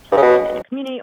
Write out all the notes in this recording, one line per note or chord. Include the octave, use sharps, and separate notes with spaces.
G2
C#3
B2